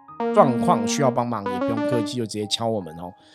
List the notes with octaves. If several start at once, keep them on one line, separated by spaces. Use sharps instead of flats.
A#3
B3
C#4
D4
D4